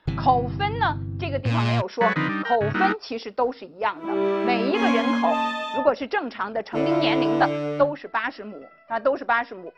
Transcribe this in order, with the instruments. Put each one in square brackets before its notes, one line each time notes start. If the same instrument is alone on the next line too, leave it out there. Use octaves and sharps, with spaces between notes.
[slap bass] G1 C3 E3
[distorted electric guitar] A#2
[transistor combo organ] F#3 G#3 A4 B4 C#5
D3 D#3 F3 C4 D#4 B4
G3 D4 D#4
A#4 G5
G#2 C#3
G3 A#3 D#4 E4 F#4
[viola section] G3 E4
A#3 C#4 G#5 C6
D#5 A5
[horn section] D3 [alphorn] E4